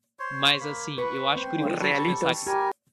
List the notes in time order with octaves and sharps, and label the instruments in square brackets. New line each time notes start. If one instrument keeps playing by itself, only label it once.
[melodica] C5 C#5
A#3 B5
[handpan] B4 [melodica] B5 C#6
[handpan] C4 [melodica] C5
[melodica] G3 A4 C#6
[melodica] G3 A#4 G#5 [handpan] G4